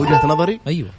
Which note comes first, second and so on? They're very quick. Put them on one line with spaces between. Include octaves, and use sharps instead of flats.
A4 A#5 A#4 A5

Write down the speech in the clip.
وجهة نظري؟ أيوه.